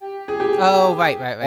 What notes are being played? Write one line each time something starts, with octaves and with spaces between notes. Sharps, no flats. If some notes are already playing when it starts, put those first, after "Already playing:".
Already playing: G4
G#4
G4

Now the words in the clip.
Oh, right, right, right.